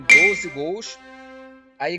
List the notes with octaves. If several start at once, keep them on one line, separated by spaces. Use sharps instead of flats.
C7 D7